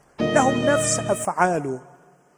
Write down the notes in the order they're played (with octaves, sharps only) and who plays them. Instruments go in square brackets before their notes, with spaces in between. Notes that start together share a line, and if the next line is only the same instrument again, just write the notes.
[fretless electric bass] D#1 A#2 D3 [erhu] D#5